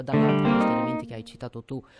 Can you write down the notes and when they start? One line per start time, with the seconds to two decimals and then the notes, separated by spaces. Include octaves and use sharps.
0.14 D3 A3
0.29 G3
0.45 A#3 C4
0.61 D#4